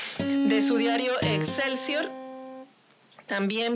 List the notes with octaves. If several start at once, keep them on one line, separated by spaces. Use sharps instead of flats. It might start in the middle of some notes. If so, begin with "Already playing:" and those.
C#4
D#3
C4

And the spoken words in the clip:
De su diario Excelsior, también